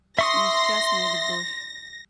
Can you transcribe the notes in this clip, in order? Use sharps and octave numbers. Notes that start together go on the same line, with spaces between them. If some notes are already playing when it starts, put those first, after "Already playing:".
E5 C6 C#6 D#6 A#6